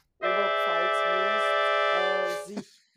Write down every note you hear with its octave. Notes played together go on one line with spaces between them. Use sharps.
G#4 C5 D5 E5